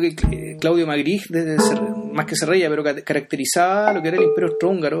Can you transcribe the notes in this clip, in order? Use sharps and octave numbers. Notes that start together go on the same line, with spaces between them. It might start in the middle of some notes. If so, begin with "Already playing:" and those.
D#3
G#3 A3 G#4 B4 A5
G5
A4